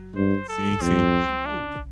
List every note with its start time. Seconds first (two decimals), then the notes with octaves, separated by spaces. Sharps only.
0.16 G2 C5
0.49 A4
0.81 F2 C4
1.46 D4